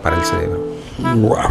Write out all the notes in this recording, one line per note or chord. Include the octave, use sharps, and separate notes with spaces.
E3 B3 D4 E4 A4
E4